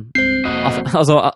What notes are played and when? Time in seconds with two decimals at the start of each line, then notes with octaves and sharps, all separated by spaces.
0.15 C#2 G2 C4 C5 C7
0.45 E1 F2 A#3 F#4 D#5